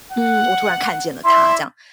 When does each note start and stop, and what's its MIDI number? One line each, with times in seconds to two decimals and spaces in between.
0.12 1.12 78
1.25 1.58 64
1.25 1.58 74
1.25 1.58 76
1.25 1.54 84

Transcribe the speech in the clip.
嗯，我突然看见了它，这样，